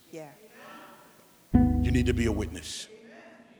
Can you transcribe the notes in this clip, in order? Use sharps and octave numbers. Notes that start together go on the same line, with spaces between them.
G#1 D#2 B3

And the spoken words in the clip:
Yeah. You need to be a witness.